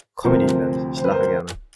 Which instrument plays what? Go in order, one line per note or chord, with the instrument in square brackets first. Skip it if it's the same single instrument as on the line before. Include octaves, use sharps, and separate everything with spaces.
[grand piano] D2 C3 F3 A#4 C5
C5
B4
A#4 C5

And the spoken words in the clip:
Comedy-Event, ich lache gerne.